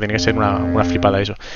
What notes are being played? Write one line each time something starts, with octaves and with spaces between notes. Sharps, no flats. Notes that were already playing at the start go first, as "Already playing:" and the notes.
F2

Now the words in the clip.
Tiene que ser una, una flipada eso.